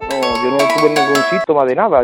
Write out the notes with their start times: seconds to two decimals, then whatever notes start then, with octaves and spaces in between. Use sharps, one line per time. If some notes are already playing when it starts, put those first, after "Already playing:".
Already playing: A4
0.11 B5
0.23 C#5
0.35 C#6
0.59 E4 C#6
0.70 B5
0.78 C#6
0.96 C#5 F#5
1.15 E5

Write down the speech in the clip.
No, yo no tuve ningún síntoma de nada.